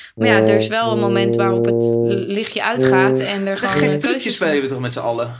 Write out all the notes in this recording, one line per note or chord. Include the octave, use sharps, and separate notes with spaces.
A2
A#2
C3
D3